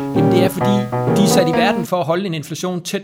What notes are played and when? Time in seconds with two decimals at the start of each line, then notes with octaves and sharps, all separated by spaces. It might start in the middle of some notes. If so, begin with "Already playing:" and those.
Already playing: C#3
0.15 A#2 G3 C#4 G4
0.61 B2
0.92 B2
1.07 C#3 E3 A#3 C#4 G4
1.31 B3
1.53 A#3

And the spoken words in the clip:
jamen det er, fordi de er sat i verden for at holde en inflation tæt